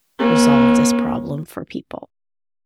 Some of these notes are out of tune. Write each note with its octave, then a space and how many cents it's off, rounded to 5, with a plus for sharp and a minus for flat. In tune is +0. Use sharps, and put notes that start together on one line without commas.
A#3 +40 C#4 -35